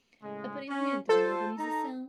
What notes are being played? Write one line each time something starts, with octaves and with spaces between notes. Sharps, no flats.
A2 C#3 G#3
C#4
F4 A4 C5
D#4 A#5